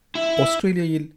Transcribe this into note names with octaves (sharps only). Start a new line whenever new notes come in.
E4